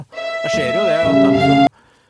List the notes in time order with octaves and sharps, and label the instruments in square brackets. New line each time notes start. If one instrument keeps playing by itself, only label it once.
[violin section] E5
[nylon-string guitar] A3
A2 C#3 G3
[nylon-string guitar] C#3 A3 [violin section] F5